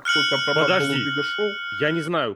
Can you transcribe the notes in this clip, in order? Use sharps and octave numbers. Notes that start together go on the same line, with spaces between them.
F6 F#6 C#7 F#7